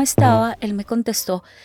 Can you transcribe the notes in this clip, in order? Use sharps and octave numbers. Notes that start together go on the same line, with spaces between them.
A2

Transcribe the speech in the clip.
estaba, él me contestó,